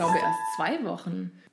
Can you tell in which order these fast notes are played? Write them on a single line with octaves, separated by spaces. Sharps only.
B5 A5 G#6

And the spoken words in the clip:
glaube erst zwei Wochen.